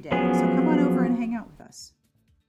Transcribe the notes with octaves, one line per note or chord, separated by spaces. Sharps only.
F3 F#3 B3 C#4 G#4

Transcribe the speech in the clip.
day. So come on over and hang out with us.